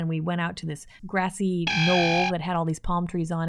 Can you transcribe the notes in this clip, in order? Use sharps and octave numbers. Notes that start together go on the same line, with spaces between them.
G5 G#5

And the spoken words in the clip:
And we went out to this grassy knoll that had all these palm trees on